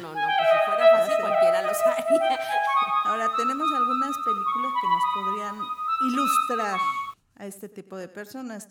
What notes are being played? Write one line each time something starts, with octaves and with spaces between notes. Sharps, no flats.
G#5
G5
E5
D#5
E5
D#5
G5
E5
D#5
E5
E5
G5
G#5
C#6
D#6
D#6
E6
D#6
E6
D#6
D#6
C#6
C#6
B5
B5
D#6
D#6
E6
D#6
E6
D#6
C#6